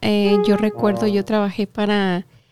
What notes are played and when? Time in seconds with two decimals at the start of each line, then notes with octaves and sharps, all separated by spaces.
0.24 G#4
0.75 A#2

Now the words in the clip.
Eh, yo recuerdo, yo trabajé para,